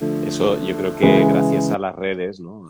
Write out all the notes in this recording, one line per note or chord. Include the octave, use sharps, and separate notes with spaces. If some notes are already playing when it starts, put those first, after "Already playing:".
Already playing: D3 F3 A3
C#3 E3 G#3